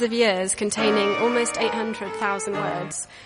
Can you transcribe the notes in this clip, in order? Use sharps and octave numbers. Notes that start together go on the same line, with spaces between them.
D3 C#4 D#4 D5
A#4 B4 G#5
A4
D#3 D4 G#4 D#5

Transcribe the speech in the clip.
of years containing almost 800,000 words